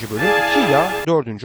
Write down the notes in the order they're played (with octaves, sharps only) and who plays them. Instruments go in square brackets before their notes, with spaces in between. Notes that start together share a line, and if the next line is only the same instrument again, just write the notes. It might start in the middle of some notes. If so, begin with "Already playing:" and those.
[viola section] E4 G#4 D5 F5 G#5 A5